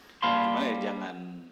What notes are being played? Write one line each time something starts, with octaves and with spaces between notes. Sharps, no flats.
G3 A#3 F5 A5 B5 C6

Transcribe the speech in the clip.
cuman ya jangan